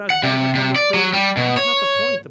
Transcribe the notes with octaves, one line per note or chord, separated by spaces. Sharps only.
F#5
C3
C3
D5
F#3
G3
B2
C#5